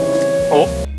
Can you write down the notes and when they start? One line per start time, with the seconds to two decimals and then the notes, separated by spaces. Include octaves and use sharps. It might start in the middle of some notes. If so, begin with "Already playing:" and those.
Already playing: C#3 E3 G3 C4 D#4 C#5
0.36 C3 F3 A#3